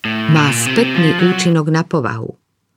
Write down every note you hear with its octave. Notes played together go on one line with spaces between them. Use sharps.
A2
A#2
C3
F3
F#3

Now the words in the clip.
má spätný účinok na povahu.